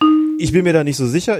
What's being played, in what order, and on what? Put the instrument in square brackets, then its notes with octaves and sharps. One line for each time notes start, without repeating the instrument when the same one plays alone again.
[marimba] D#4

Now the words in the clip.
Ich bin mir da nicht so sicher.